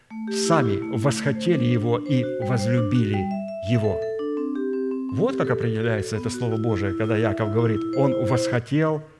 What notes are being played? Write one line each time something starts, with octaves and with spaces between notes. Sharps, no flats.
A3
G4
E4
E4
A3
A3
A3
C5
D4
D4
D4
C5
F#4
G3
C5
D4
F#4
G3
E5
E5
E5
A4
A4
D4
C4
G4
C4
C4
C4
G4
A4
A4
F#4
A4
B3
F#4
E4
E4
E4
E4
E5
E4
E4
E4
C5
E4
C5